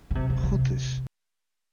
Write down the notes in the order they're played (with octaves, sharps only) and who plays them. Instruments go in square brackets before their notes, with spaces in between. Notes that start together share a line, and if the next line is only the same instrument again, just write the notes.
[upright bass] C#3
C3
C#3
C3